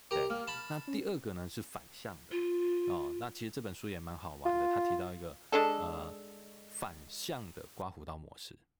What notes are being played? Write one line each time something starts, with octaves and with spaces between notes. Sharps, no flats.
G4 A#4 A#5
A#3 F6
A5 B5
C#4
F4
F4
G#3 D4 A4